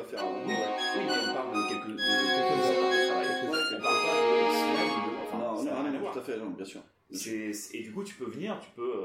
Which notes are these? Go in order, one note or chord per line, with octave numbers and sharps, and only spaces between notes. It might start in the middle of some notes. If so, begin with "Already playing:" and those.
C4 D#4 F#4 F#6
A#6
G#6
F#6
D#6
C4 F#4 G#6
G#6
G#6
F6
A#3 D#4 G#4 D#6
C#6